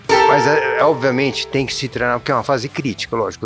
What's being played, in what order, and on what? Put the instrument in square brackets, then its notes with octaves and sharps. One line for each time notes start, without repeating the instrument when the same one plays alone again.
[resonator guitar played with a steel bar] G4 A4 A#4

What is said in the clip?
Mas, é, é, obviamente, tem que se treinar, porque é uma fase crítica, lógico.